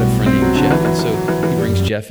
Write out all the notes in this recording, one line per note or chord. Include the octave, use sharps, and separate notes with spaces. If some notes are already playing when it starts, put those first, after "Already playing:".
Already playing: B1 A2 G3 B3 F#4
C4
F#3
D3
E3
F#3
E3
E3
F#3
E3
E3
F#2 G3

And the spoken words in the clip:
a friend named Jeff. And so he brings Jeff